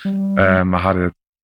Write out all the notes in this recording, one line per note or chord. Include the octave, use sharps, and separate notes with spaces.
G3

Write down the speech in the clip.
um, I had a,